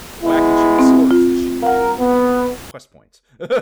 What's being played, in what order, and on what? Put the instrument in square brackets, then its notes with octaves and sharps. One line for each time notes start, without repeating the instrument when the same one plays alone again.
[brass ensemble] G#3 B3 E4
[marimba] C4
F4
[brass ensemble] A#4 [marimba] F5 F#5
[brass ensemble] B3